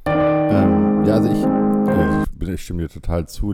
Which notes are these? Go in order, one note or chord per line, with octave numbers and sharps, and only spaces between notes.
D#3 D5
G#3 C4
D#3
G#3 C4
D#3 C5